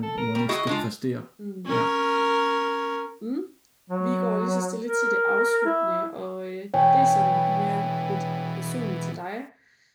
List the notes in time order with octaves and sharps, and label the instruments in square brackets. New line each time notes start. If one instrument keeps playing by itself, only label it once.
[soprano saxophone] A4
A#4
[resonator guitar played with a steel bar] G3 [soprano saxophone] A#4
[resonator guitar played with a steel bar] E4 F#4 G#4 [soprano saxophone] D#5
[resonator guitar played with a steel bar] G#3 D4 F4
[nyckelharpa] C#4 A#4
[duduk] F#3
A#4
E4
[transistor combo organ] B2 E3 [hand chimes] C#5 G5 G#5